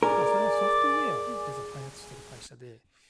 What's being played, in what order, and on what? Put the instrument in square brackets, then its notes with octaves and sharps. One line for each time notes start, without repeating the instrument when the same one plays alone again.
[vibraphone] G#4 G#5 [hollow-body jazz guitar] A#4 [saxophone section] D5